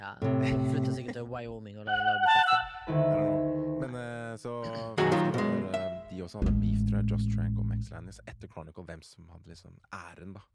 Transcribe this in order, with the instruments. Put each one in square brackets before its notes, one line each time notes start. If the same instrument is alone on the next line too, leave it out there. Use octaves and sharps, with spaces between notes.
[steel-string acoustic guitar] A2 C3
[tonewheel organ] F#5
[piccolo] A5
E6
[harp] D2 D#3 E4 B4
[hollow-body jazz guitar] F#2 D#3 F#3 F#4 G#4 F#5
D#3 F#3 F4
B2 G#3
E5
[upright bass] A1 G#3